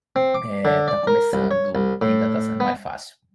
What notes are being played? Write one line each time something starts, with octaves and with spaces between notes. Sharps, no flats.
C4
D6
D3
D5
A#4
C2
C#5
C2
A2
B3